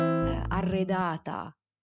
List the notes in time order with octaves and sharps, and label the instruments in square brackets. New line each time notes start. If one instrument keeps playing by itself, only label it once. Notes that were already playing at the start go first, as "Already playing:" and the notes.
Already playing: [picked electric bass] E3 [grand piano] C4 E4
[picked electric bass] A1
F3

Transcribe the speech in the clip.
arredata